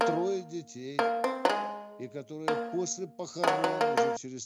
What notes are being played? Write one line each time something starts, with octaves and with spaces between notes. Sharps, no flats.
A#3
A#3
C4
F#3
G#3
A#3
G#3
F#3
F#3
A#3
A#3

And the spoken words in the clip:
трое детей, и которые после похорон уже через